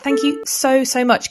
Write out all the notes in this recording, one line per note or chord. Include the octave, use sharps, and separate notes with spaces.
A4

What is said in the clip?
Thank you so, so much.